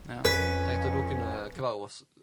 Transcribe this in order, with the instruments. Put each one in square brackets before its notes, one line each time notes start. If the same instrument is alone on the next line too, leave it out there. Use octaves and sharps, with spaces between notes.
[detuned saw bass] F2 [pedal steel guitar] C#4 [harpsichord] B4